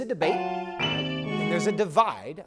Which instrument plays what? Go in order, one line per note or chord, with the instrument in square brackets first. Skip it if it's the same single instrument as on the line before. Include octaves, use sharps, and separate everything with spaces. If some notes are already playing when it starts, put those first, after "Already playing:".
[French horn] F#3 [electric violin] F4 A5 [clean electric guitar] F5 F#5
[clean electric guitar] D#2 [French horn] C3 [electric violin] D5 [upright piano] D7 E7 F#7
[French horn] G#3 [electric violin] F#4 C#6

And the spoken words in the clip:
a debate, and there's a divide,